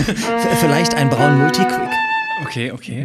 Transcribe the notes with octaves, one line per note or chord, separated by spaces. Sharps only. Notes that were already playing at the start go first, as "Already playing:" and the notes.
A#3
B3 F#4
A5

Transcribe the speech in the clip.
v- vielleicht ein braun Multiquick. Okay, okay.